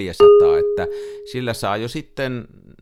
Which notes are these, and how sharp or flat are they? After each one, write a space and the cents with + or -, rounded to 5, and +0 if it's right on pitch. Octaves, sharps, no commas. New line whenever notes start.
G#4 -15